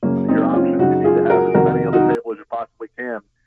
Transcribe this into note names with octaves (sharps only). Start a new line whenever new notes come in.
F#2 C#3 A#3 C#4
C4 D#4
C#4 F4
F#2 C#3 D#4 F#4
F4 G#4
F#4 A#4
F2 C3 D#3 F#4 A#4
D#4 F#4